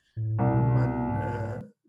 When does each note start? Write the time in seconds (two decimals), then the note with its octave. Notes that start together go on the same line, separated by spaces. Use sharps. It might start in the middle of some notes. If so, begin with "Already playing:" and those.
0.16 A2
0.39 C2 B2
1.09 G#2